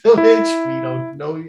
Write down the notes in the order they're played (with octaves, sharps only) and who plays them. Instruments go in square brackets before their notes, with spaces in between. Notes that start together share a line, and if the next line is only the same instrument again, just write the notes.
[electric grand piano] E4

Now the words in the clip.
Village, we don't know